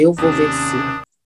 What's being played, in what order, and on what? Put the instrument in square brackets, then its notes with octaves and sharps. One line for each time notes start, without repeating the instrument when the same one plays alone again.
[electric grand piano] D#2 C3 [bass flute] C#4 [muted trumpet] D4 [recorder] D#6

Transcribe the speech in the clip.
eu vou vencer.